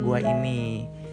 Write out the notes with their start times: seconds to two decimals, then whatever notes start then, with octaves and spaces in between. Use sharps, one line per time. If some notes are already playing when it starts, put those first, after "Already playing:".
Already playing: G#3
0.22 C#5 E5 G#5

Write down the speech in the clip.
gue ini